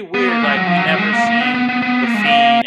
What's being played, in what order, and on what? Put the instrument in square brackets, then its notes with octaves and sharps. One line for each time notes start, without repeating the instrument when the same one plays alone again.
[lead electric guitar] B3
A#3
G#3
F#3
F3
F#3
F#3
G#3
A#3
A#3
B3
B3
B3
B3
A#3
G#3
A#3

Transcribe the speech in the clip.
weird. Like we never seen the Fiend